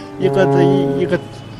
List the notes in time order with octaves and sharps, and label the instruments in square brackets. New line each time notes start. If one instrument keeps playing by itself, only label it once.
[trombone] C#3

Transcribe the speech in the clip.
一个这一一个